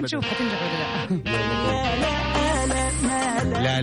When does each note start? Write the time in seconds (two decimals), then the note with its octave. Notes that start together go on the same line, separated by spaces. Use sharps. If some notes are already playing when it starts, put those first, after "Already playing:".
0.22 A#3 C4
1.26 G#3
1.84 E3 B3
2.02 D4 D#4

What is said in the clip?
نشوف حتنجح ولا لا يلا لا